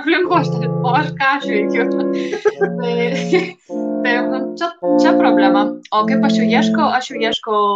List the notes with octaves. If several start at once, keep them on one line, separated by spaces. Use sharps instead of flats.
F2 C#3 E3
E3 G3 C#4 F4 C#5
C#3 F3 A#3
F3 A3 D4 F4 A#4
F3 A#3 D4
A2 F3 A3
E3 A3 D4 A4 C#5